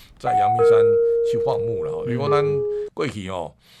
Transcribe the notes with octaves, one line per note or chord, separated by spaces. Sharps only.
F#5
A#4
G#4